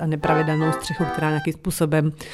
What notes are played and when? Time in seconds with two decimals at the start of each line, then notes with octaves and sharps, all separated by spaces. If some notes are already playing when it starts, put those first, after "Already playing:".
0.22 C4 F#4 A4 A5
0.34 A5
0.48 B5
0.60 C4 E4 G4 A5
0.86 A5
0.98 B3 E4 G4 G5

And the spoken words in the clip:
a nepravidelnou střechu, která nějakým způsobem